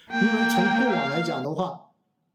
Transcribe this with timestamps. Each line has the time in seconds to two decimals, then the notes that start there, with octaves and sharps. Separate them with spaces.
0.11 A#3 G5
0.89 F5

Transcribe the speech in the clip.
因为从过往来讲的话。